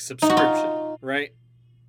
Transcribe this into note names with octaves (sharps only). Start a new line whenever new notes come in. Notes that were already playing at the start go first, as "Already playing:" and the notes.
D#4
F#4
F4